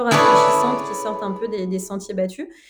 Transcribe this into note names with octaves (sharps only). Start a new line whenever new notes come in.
E4 G#4 A4 B4 C#5 D5